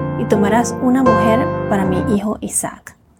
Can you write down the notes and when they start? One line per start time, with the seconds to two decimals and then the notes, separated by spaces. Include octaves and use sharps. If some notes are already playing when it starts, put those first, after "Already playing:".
Already playing: G1 F2 D3 F3 A#3 C5
0.32 G2 F3 A#3
1.06 G1 G2 F3 C5
1.80 F1 F2 D3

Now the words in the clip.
y tomarás una mujer para mi hijo Isaac.